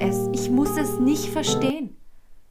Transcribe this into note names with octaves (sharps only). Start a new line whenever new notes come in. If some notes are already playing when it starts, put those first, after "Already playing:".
Already playing: A#2 G3 A#3 G4
G#4
C3 D#3 G#3 B3 A4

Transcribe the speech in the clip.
es. Ich muss es nicht verstehen.